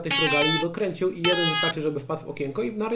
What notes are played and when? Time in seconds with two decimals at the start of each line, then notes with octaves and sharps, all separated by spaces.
0.11 C#4
0.27 C4
0.42 A4
1.25 A4
1.33 G#4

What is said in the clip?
tych rogali dokręcił i jeden wystarczy, żeby wpadł w okienko i